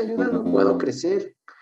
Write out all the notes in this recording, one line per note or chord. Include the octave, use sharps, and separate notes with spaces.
F#2
F2
F2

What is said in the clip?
ayuda, no puedo crecer.